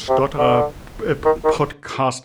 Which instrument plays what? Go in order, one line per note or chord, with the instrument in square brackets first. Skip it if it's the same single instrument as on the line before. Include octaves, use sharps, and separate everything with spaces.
[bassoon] C3
D3
D#3
D#3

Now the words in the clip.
Stotterer Podcast